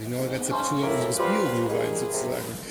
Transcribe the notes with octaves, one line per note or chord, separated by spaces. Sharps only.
G#2
C#4 C5 F5
A2 A#3 E4
F3 G3 F4 G4 B4 F5
D#3 G#4
C3